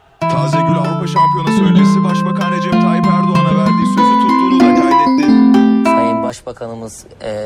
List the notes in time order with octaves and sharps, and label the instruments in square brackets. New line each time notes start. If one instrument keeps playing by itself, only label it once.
[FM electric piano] E3 [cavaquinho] E4
[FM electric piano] D3
[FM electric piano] E3 [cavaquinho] E4
[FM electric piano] D3 F3
[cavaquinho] A4
B5
[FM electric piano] A3 [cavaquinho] A4
[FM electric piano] G3
F3
[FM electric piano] E3 G3 [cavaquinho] C6
[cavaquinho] C5
C5
[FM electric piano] F3 A3 [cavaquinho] F4
[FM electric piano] E3 G3 [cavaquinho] C6
[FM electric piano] D3 F3 [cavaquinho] C5
[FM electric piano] E3 G3
[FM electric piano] F3 A3 [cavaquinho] C6
[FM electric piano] G3 B3
[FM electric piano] A3 C4 [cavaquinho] B4
[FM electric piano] C4 E4 [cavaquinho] C6
[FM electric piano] C4
[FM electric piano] B3 D4 [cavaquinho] F4
[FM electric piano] C4 E4
[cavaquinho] B5
[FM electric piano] C4
[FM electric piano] D4 [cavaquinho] G4
[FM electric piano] A3 C4
[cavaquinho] G4
E4